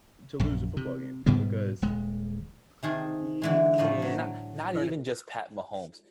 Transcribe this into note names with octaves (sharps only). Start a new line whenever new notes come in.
A#1 F#2
C3
G#2 B2 G3 B3
D#1 G#3
C3 D#3 G#4 A5
D3 E3 G#3
A2 F3 D4 D#5
F#3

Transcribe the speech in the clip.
to lose a football game because he can. not not it- even just Pat Mahomes.